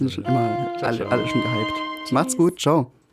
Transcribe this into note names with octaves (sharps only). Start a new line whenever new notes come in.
F4
D#4 C6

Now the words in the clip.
Sind schon immer Ciao, alle, ciao. alle schon gehypt. Macht's gut, ciao.